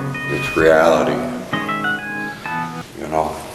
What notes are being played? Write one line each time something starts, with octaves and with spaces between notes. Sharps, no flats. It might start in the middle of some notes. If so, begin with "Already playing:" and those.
Already playing: C#3 F#3 B3
D#5
F#3 B3
D#3 G#3 C#4 D#5
E5
F#5
G#5
E3 B3 A5